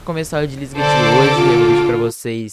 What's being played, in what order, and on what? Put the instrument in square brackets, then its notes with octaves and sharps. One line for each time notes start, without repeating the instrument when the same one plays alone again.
[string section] D3 A4 D6 [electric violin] C5 D5
[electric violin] F4